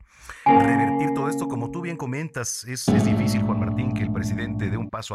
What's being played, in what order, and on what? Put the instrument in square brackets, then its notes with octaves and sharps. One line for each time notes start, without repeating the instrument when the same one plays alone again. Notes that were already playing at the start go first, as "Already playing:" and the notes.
[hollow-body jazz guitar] C#3 A#3 [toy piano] G#5
[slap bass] A#1 G#2 G#3 A3